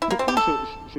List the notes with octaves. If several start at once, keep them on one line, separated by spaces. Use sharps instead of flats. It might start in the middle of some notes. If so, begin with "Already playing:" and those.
E4
A#3
C4
G4
A4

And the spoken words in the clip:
Pourquoi je,